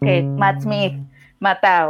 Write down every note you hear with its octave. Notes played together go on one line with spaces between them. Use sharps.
C#3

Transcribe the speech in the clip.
Que Matt Smith mata